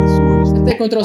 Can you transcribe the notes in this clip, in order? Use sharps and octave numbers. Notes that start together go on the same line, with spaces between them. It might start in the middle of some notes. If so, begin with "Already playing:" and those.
Already playing: D#2 D#3 G3 A#4